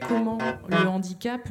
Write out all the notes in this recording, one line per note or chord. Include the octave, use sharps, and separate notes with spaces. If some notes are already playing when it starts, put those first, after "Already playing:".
B2
A2
B2
E3 G#3